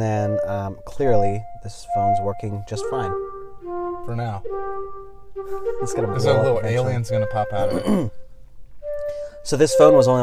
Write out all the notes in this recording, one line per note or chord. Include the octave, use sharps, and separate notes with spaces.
D5
F5
F5
G4
A#4
G4
F4
A#4
G4
G4
G4
A#4
G4
F4
A#4
G4
A#4
C5
D5
C5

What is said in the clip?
then um, clearly this phone's working just fine. For now, It's gonna blow there's a little eventually. alien's gonna pop out of it. So this phone was only